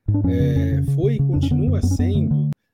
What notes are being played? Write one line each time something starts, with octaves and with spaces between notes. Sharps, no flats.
G#2
D4
F2 C#4
C#3
F2 C#4
C#3
C#3
C#3
C#3
F2 D4
C#4
D3 B3
F#2
F#2 B3
C#4
F#2 B3
D3 A3
D3